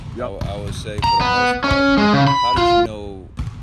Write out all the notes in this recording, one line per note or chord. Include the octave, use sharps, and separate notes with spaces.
A#5
B3
C#4
G#3
C#3
B5
F4